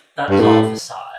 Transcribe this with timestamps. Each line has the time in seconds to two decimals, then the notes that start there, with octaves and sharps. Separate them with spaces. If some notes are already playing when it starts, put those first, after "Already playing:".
0.29 G2
0.40 A2